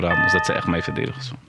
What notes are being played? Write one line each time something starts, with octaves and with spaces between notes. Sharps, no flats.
D#5 A5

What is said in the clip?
Ramos. Dat zijn echt mijn verdedigers.